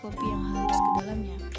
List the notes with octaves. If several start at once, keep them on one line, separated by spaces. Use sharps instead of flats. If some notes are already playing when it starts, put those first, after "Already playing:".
G3 C#4 F4 C6
G5
G#5
A#5
C6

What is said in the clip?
kopi yang halus ke dalamnya,